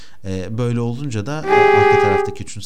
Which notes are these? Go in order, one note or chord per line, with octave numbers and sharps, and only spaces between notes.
G4 G#4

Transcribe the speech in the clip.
E, böyle olunca da e, arka taraftaki 3.